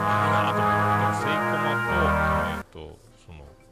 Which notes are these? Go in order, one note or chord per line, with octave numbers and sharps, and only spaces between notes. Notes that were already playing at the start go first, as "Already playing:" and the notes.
Already playing: G#2 E3 G#3
A#4
G#2 E3 G#3 G#4
A#2 G#3 A#4
D#2 D#3 G3